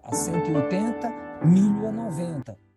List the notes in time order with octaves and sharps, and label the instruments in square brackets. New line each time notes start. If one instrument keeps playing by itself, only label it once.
[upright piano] E2 D3 A3 D4 A4 A5
A4 A5
D4 D5
E2 C3 E3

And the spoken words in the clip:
a 180, milho a 90.